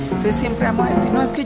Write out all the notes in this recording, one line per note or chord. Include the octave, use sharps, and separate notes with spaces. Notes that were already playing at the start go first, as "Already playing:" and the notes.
Already playing: C#3
F#3
D#2
A#3
F#2
F3 F#4
F4
G#1
A#3 F4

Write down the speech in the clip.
Entonces siempre vamos a decir, no es que